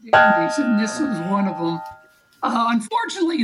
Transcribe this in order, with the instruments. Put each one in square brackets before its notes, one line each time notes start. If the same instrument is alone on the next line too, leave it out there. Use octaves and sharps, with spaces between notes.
[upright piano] D#5 G5 A5 F6 F#6 G#6